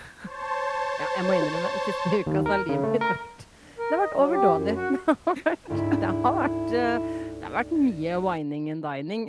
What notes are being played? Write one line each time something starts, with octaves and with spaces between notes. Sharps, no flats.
C5 C#5 A5
D#2
A#4
C#3
A3
A#4
A#4
D#5
F#3
G4
F#2
F#4
D2 G#2 E4 E5